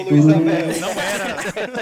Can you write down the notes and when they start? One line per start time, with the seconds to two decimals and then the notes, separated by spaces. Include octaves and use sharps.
0.11 D3
0.23 D#3
0.34 E3